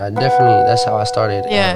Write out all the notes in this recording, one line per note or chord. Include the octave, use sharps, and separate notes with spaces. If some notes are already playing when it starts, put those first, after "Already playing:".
B4 F#5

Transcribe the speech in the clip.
I definitely that's how I started. Yeah.